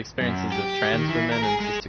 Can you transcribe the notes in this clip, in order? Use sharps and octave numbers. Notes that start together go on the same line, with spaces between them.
F#2
G4
D#3
E3
A#4
G#4
G#3